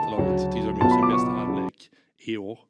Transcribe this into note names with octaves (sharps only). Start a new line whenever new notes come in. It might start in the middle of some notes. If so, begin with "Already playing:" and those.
Already playing: A5
D2 C#3 F#3 C#4
B1 B2 F#3 B3 F4 A5
B5
D6
C#6
C#3 F#3